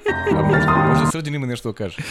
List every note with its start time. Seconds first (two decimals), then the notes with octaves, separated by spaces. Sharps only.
0.08 F1 G6 A#6
0.31 D#2 D#3 G3
0.53 F1 F6 A6
0.68 C6 D#6
0.75 D#2 D#3 G3